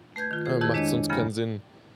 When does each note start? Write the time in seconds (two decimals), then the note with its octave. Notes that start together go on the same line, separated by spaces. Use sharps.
0.16 A3 B4 G6 G#6
0.31 D#3 F4
0.46 G#4 C5
0.61 F2 D#3 E4 G4 G#6
0.74 G#3 D4 C#5 D#5
1.09 E2 G2 C#3 F3 A#3 G5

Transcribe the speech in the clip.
äh, macht sonst keinen Sinn.